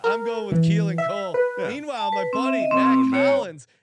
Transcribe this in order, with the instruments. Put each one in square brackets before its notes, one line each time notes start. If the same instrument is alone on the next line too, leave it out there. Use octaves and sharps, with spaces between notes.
[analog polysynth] A#4
E3
E5
B4
[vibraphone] A5
B4
C4
E5
D#5
C4
C4
C4
C#5
A#5